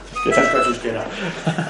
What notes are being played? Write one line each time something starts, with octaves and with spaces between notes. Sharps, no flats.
D#6
E5
E6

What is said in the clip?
Chusquera. Chusca, chusquera.